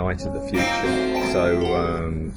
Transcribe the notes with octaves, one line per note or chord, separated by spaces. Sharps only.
C#4
A#3 C4 D#4 F4 D7
F3 A3 C4 F#4 C5
G5 A5 D7
G4 A4 F#5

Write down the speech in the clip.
eye to the future, so um,